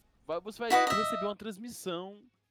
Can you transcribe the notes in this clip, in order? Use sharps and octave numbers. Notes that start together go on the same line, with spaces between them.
E4 F#4 B4 D#5
D#5 E5